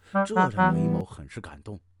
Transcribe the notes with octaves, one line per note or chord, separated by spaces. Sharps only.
G3
F#3
E3 F#3 G3 B3